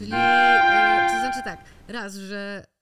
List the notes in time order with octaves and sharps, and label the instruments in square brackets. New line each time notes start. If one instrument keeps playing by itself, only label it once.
[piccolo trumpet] F4 [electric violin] G5
[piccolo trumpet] F4